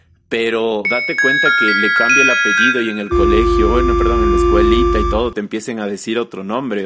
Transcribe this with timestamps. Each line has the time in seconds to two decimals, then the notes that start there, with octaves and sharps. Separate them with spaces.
0.85 C#7
1.18 G#6
1.46 F6
1.68 B6
1.96 F6
2.09 D#7
2.31 G#6
2.58 G6
3.11 G#1 D2 F4 D6